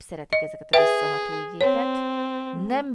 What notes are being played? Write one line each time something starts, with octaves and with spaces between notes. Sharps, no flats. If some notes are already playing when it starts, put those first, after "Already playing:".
D#5
G#4 B4 E5 G5
C4 C#5